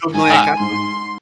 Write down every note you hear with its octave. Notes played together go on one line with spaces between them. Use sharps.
G#2 G#5
G#2 C6